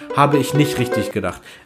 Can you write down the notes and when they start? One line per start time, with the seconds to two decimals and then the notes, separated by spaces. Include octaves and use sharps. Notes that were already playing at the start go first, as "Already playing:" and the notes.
Already playing: D4
0.10 B4
0.33 B4
0.55 F#4
0.78 F#4
0.92 C5